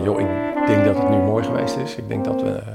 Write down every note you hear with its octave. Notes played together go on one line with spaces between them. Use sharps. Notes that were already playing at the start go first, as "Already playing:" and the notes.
Already playing: G2 D#3 G#3
D4 E4
C4 D4
B3 C#4
G#2 F3 A#3 B3 C#4
A#3 C4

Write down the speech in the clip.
joh, ik denk dat het nu mooi geweest is. Ik denk dat, we,